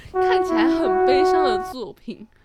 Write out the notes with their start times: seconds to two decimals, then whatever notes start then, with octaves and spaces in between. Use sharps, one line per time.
0.14 F#4
0.48 E4
0.83 F#4